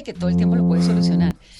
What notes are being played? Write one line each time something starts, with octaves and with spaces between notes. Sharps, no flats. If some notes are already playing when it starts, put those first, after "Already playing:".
F2